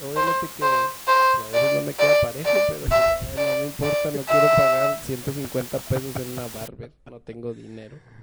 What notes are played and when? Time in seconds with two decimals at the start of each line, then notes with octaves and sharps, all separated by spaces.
0.17 C5
0.62 C5
1.08 C5
1.54 D5
1.99 D5
2.45 D5
2.91 E5
3.37 D5
3.83 D5
4.29 E5